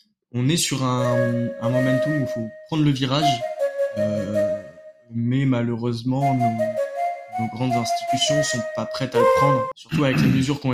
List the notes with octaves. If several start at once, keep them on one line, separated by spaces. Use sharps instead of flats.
C#5
D#5
C#5
C#5
D#5
F5
D#5
C#5
C#5
D#5
C#5
D#5
F5
F5
D#5
C#5
F5
F#5
F5
F5
F5
D#5
A#4
C5